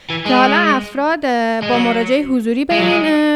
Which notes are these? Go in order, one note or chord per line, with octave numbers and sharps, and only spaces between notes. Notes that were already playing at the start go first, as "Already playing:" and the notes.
E3
G#3
G#3
F#3
G#3
F#3
G#3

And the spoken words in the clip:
که حالا افراد با مراجعه حضوری به این